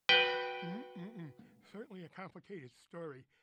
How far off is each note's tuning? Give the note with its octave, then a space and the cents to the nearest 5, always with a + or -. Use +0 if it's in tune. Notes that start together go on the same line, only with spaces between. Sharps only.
F#4 -20 B4 +0 G5 +0